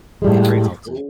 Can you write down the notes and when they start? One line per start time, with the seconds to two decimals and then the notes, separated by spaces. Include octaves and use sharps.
0.22 G#3
0.24 G3
0.27 A2